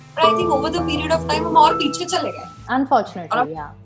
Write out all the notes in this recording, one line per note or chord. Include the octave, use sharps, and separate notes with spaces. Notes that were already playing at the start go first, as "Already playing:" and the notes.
A3 D6
E2
E3
E2
E2
E3
A3
E3
E6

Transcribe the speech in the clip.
But I think over the period of time, हम और पीछे चले गए. Unfortunately, yeah.